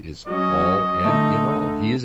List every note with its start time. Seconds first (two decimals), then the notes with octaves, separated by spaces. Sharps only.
0.27 F#3 C#4 D#5
1.04 D3 A3 D#4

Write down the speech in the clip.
is all and in all. He is